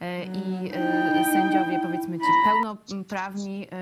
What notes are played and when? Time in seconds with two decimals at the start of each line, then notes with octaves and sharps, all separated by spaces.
0.18 F#3
0.75 D#4 E4 G5
2.21 A#5 B5